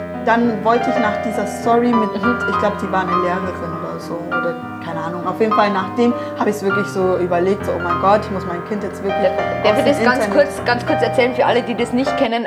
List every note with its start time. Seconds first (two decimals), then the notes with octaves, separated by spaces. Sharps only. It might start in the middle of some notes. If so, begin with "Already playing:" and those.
Already playing: F2 G#3 D#5
0.14 B3
0.44 D3
0.74 G#3 G5
0.81 F5
0.88 D#5
0.96 D5 F5
1.04 F2
1.34 B3
1.63 D3
1.93 G3 B5 D6
2.23 F2 D6 F6
2.41 F6
2.52 F2 C6 D#6
2.83 D#3
3.08 D6
3.12 G3 C6 D#6
3.42 F2
3.73 F2
4.02 D#3
4.32 B3 D6 F6
4.61 G#2
4.91 D4
5.22 D#3
5.51 B3 C6 D#6
5.80 G#2
6.10 D4
6.41 D#3
6.70 C3 D6 F6
7.01 F1
7.30 F1
7.60 F2
7.80 F6
7.89 C3 C6 D#6
8.19 F1
8.49 F1
8.79 F2
9.09 G3 D#5 G5
9.38 B1 D5 F5
9.69 B1 D#5 G5
9.98 B2
10.28 G3
10.58 B1
10.88 B1 D#5 G5
11.18 B2
11.47 F3
11.78 D2
12.07 C4 D5 F5